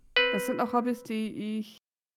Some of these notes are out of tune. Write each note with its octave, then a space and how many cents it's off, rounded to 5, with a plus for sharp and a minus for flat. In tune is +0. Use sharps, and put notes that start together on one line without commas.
C4 +0 B4 +0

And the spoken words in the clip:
Das sind auch Hobbys, die ich